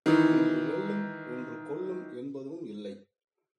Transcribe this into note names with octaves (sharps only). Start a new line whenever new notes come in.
D#3 E3